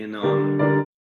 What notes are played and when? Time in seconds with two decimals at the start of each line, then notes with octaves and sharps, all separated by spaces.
0.23 D3 G3 D4 G4 A#4
0.59 D3 G3 D4 A#4 D5